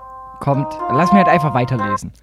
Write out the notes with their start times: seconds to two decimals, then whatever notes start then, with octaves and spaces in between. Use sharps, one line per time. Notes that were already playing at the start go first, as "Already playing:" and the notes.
Already playing: C4
0.54 D#4
0.79 F4
1.04 F4
1.79 C4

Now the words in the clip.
kommt. Lass mir halt einfach weiterlesen.